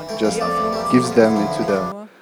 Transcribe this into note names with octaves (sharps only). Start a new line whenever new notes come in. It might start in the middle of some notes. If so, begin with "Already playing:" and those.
Already playing: E3
A3 G5
F2 F5
F2 D5
E3
A#3 G4
F2
E2 F4
D3 E4
F3 E4
E2
D4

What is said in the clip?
just gehe auf Nummer gives them into the